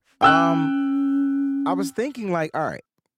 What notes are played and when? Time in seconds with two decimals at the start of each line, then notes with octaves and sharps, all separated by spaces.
0.23 C#4 G5 E6 F#6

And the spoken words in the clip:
Um, I was thinking like, all right,